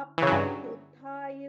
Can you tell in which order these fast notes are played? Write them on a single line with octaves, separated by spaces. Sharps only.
E3 C#3 F#3 G2